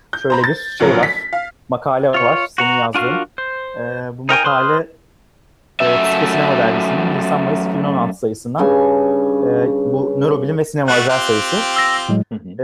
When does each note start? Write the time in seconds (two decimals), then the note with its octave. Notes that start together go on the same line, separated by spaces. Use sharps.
0.13 G6
0.30 C5 A#5 B5
0.44 A6
0.80 A1 D2 F3 F#3 A#4
1.03 B6
1.33 F5
2.14 F4 C#5
2.58 F#4 F#5 A#5
2.95 D4 F4 F#4 A#4 F5
3.38 C5
4.29 D#4 A#4 G5 G#5
4.44 B4 C5 C6 D#6 F6
5.80 F#2 A3 E5
8.58 G2 C#3 G#5
10.88 G3 A3 F#4 F#6
11.09 C4 F4 G4
11.76 E6 A#6
12.09 A2 F#3 G#3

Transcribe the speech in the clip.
şöyle bir şey var. Makale var senin yazdığın. E, bu makale e, Psike Sinema dergisinin Nisan-Mayıs 2016 sayısından e, bu nörobilim ve sinema özel sayısı. Hı hı.